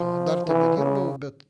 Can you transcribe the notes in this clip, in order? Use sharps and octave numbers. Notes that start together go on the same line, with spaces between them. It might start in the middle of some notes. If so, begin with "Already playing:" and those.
Already playing: F3
E3
C#3